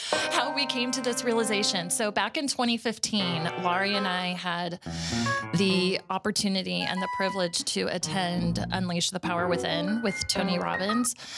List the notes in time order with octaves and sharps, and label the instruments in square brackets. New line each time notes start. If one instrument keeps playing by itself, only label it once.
[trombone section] D3 C4 [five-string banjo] D#4
[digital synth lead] C3 [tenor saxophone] D#3 [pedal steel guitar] A4 D5
[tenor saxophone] B2 [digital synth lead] G5
[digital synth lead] G6
[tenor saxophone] C4 [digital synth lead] G#4
[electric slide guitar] E2
A#2
C#5
A2
F3
[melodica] G#5
B5
[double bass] D#3
A#1
[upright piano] A2
F#2
B3
D4
F#6
C7
G3
C5
A#6
D#6